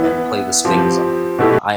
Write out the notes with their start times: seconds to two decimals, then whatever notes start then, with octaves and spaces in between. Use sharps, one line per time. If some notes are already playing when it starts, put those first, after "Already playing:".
Already playing: E3 B3 E4
0.65 F3 C4 G4
1.39 B2 A3 E4 G4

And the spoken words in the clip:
and play the swings on. I